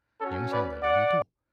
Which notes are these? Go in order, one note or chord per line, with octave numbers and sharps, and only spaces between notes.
C#4 F#4 A4 C#5
B4 D5
D5 F#5